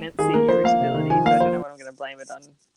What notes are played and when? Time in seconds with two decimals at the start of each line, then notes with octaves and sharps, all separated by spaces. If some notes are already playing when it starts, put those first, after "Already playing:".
0.19 D#3 G#4
0.34 A#3 A#4
0.48 F3 C5
0.64 A#3 F5
0.80 C3
0.94 D#3
1.10 F3 G#5
1.25 A#3 F5
1.40 F3 C5